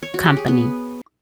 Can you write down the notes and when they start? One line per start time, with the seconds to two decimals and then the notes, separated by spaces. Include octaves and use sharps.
0.03 C#5
0.14 F#4
0.25 G4
0.37 G#4
0.48 B3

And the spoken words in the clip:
company.